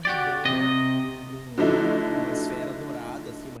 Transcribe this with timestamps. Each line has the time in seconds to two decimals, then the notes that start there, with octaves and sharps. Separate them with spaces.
0.05 F#4 G4 D5
0.45 C3 D#5
1.58 D3 F3 F#3 A3 D#4 E4